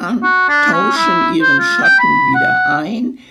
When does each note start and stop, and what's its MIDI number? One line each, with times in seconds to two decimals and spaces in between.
0.23 0.45 66
0.49 0.70 62
0.73 0.92 61
0.97 1.29 64
1.41 1.56 72
1.59 1.83 65
1.83 1.97 79
1.99 2.33 83
2.34 2.77 78